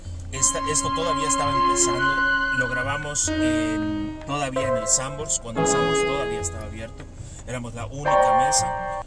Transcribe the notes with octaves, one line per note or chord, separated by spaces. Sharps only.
C#4 C6
F4
F#6
D#4
C5 E5
G#1 E3 C#4 G#4
C5 D5 G5 A#5 C#6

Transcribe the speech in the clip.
Esta- esto todavía estaba empezando. Lo grabamos en, todavía en el Sambors, cuando el Sambors todavía estaba abierto. Éramos la única mesa.